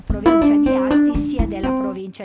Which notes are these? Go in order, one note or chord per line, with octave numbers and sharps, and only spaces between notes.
C4
E4
D4
C4
D4
D4
E4
C4